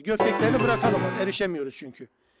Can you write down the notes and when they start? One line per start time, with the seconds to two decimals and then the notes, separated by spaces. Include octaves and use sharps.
0.20 G3 F4 G4 A4 B4 C#5
0.39 A#2 D3 D#3
0.59 C3 G#4 C6 E7
0.82 G#2 C#3 F#3 G4
0.96 B2 F#3